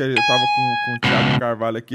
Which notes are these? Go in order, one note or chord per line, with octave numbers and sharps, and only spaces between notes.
G#5
C#2 B2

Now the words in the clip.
Eu tava com, com o Thiago Carvalho aqui.